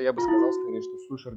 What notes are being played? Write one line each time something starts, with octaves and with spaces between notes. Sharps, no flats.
F4
E4
F#4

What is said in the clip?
я бы сказал скорее, что Сушер